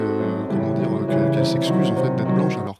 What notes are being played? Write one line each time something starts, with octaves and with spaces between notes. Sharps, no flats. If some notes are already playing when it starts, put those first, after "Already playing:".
Already playing: C4 D#4 F#4 A4
F#2
C#3 E3 G3
F#2
C#3 E3 G3
C3
D#3 F#3
C3
D#3 F#3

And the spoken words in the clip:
euh, comment dire, euh, que- qu'elle s'excuse en fait d'être blanche, alors